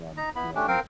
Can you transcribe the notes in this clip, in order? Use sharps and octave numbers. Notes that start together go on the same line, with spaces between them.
D#4 A#5
B3 E4 B5
A3 C#4 D4 G4
C4 A#4 F5 G5